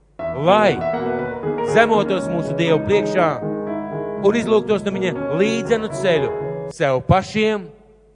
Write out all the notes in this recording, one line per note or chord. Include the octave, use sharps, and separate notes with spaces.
E2 E5
B2 A#3
E2 F#5
E5
B2 A#3 F#5
B4
D#2 B4
A#4
D#3 A#3 G#4
A#4
D#2 G#4
A#4
D#3 A#3
C#4
C#2
C#3 E3 G#3
C#2 D#4
C#3 E3 G#3 D#4
G#2 D#4
D#3 G#3
G#2 E4
D#3 G#3
C#2
B2 A#3
C#2
B2 A#3
D#2 C#4
C#3 F#3 C#4
D#2
C#3 F#3 E4
D#2 G#4
C#3 E3